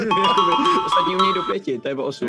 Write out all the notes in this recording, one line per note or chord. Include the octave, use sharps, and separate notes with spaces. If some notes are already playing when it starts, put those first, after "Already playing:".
A5 C#6
B5 D6
C#6 E6
A5 C#6
C#6 E6
B5 D6
C#6 E6